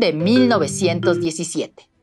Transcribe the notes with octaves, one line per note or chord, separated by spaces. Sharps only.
A2 F3 A3 C5
G4
G2 D3 G3
A#2 G3
F4